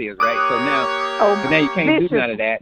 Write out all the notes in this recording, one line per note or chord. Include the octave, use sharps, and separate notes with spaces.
A#3 G4 C#5 D6 D#6 F#6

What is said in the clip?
is, right? So now, oh, but now you can't vicious, do none of that.